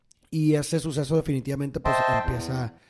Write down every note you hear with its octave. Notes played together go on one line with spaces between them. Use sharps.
C5 D#5 E5 G5 A5 C6
E2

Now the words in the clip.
Y ese suceso definitivamente pues empieza,